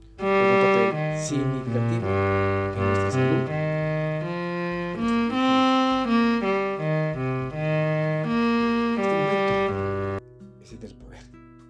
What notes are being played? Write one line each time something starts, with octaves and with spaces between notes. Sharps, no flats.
G3
D#3
C3
A#2
G2
G2
C3
D#3
F3
A#3
C4
A#3
G3
D#3
C3
D#3
A#3
G3
G2